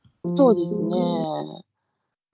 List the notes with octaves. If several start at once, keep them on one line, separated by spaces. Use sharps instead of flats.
F3
F3
G#3
B3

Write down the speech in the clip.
そうですね。